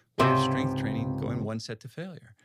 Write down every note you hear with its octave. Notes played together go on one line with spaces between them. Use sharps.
C#2 G#2 C3 E5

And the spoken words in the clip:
way of strength training, going one set to failure.